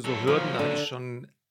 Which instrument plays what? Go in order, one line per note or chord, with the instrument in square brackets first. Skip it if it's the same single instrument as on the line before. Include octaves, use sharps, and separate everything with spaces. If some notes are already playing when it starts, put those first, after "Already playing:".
[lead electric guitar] F#3 A4
[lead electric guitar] A#2 F#3 [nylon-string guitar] F3
[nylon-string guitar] D3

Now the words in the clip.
so Hürden, da habe ich schon